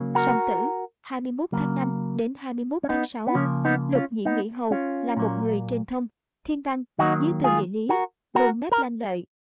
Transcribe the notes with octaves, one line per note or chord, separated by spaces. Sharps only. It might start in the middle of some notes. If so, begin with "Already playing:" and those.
Already playing: C#3 F#3 A#3
F#4 A#4
C#3 F#3 A#3
C#4
B3 D#4
B3
C#3 F3 A#3 C#4
B3 D#4
C#4 F4
B3 D#4
C#4 F4
A#2 F#3 A#3
D#3 F#3 A#3 D#4 F#4
F4 G#4
F#4 A#4
F#4 A#4
A#4